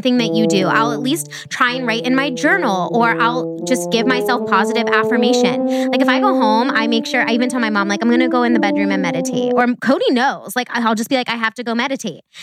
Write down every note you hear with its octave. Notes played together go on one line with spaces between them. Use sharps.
E3
D3
E3
E3
F3
E3
F3
G#3
A3
A3
B3
C4
C4
D4
D4
E4
E4
D4
C4
B3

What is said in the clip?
thing that you do. I'll at least try and write in my journal or I'll just give myself positive affirmation. Like if I go home, I make sure I even tell my mom, like, I'm going to go in the bedroom and meditate. Or Cody knows, like, I'll just be like, I have to go meditate.